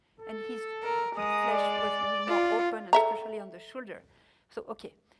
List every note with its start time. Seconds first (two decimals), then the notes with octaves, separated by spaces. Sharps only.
0.19 A4
0.83 A#4
1.16 G#3 A#5 D#6
1.52 D5
2.28 F4
2.93 A4 E5 A#5